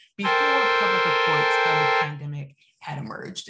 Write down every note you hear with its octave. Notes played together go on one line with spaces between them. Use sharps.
A4 A#4 C5 G5 G#5